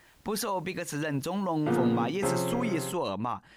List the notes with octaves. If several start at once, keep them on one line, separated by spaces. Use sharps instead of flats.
A#2 C#3 F3 A#3 B3
C3 F3 C4 C#4 G4 G#4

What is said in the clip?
不说别个是人中龙凤嘛，也是数一数二嘛。